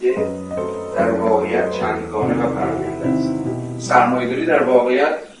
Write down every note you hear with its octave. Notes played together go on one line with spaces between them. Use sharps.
C5
F#2 B4 D#5
D#5
F#3 A3 A4 C5
B4
F#2 A4 C5
F#3 A3
D#5
C5
B4
E2 F#4 A4
C3 D#3 F#4 A4
E2 E4 G4
F#4
E4 G4
C3 D#3 C4 E4
B2 E4 G4
G3